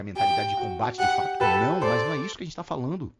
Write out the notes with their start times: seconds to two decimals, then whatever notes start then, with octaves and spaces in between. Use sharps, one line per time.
0.16 G4 G5
0.57 F#4
0.99 G4 F#5
1.40 G4 A4 B4
1.81 A4 C5 D5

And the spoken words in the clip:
a mentalidade de combate de fato? Não, mas não é isso que a gente está falando.